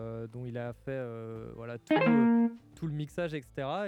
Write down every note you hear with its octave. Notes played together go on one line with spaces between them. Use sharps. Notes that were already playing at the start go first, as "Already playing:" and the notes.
D#4
G#4
C5
A#3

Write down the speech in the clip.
dont il a fait voilà, tout, tout le mixage, etc.